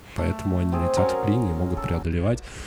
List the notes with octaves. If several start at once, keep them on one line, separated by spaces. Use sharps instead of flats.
A3
C4 G#4
F#3 C#4 A#4
A4